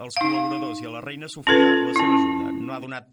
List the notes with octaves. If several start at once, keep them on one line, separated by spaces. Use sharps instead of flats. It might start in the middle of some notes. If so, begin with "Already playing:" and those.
D#4 F5
C#4 F4 A4 B4
C#4 E4